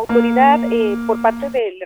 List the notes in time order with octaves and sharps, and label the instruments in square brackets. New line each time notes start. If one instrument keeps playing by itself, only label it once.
[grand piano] A#3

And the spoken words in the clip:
autoridad, eh, por parte del